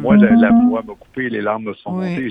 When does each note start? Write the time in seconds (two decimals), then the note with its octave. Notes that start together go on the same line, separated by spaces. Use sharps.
0.10 G#3
0.30 A#3
0.50 A#3
0.59 B3